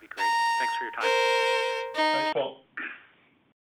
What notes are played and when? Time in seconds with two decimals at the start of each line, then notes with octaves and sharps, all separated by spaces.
0.18 A#5
1.01 A#4 C5
1.95 D#4